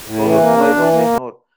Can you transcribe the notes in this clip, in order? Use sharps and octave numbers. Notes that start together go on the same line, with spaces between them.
A2
E3
A#3
D4
E3
A#3